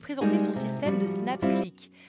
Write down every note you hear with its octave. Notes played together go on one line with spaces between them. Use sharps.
G3 G#3 A#3 D#4 F#4 G#4
C3
F3 G3 F#4 D5
G3 C4 E4 F4